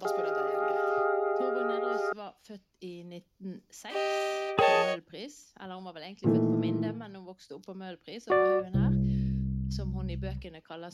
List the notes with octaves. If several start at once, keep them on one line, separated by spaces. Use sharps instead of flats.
G4 G#4 D#5 F5
G4 D#5
G#4 A#4 C#5 D#5 G5 A5
A#2 D#3 E3 A3
F#4 D5
C2